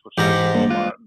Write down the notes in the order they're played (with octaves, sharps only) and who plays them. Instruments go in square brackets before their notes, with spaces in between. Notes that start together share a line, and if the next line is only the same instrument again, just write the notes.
[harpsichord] G#2 A#5 [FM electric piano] E3 [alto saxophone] G4
[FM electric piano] G3 A#3 D4
[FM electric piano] G#3 F#6 [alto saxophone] F4